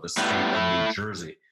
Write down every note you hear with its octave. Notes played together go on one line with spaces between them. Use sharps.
A2 G3 B3
A2 A3 E4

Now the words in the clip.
the state of New Jersey